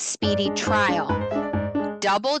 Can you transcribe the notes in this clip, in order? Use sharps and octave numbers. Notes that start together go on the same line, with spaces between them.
G#2 D5
G#3 D4
G#2 C5
G#3 D4
G#2 B4
C5
G#3 D4 E5
D5
G#2 D5
G#3 D4